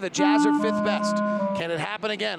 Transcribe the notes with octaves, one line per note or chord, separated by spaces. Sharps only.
D4
G#3
G#3
G3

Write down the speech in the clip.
The Jazz are fifth best. Can it happen again?